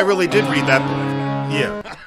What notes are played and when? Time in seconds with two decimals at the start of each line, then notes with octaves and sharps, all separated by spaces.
0.09 C4
0.32 G#2 C#3
0.56 D4
0.79 G#2
1.03 C#4
1.26 G#3
1.49 G#3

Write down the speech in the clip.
really did read that book. Yeah.